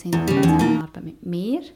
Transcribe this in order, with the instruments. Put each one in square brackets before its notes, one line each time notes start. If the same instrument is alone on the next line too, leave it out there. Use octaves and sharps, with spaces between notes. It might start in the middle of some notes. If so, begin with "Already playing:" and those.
[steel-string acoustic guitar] E2 [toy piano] E4
[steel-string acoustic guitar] C#3 G3
[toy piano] C#4
[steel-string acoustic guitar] E2
[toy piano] D#4
[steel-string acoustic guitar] B2 A#3 [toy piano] E4